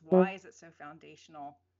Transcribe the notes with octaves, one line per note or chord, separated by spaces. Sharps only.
F#3